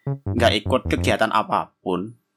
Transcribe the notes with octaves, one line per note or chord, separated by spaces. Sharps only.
C#3
G2
F2
F#2
F#2
E2
F2
F#2